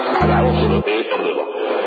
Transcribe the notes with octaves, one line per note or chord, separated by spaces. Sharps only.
F#4
D#2 D#3 G#3 F4
G#3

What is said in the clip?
على عنصر إيه الرضا.